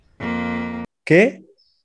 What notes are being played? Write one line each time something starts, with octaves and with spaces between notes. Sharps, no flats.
F2 A#3